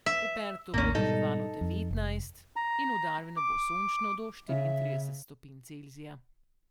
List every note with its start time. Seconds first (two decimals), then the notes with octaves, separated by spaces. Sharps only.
0.06 E5
0.74 A1 D#2 A2 A#3 C#4
0.95 G#2 B2 G3 D#4 A4
1.61 F2
1.91 F1
2.56 A#5
3.37 D6
4.49 C#3 E5